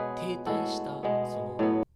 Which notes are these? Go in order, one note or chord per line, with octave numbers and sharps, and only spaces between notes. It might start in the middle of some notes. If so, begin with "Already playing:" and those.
Already playing: B2 G#3 B3 G#4 B4 C#5
A2 G#3 B3 F#4 A4
B2 G#3 B3
A2 F#3 B3